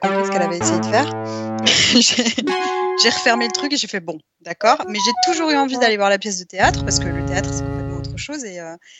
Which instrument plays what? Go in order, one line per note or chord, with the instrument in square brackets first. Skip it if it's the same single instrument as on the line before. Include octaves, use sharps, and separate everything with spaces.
[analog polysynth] G3
A2
F#4 G#5 C6
[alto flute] D#5
F#4
B5
F#5
F#4
A#4
B3
[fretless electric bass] A1 D#2 [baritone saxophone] C#3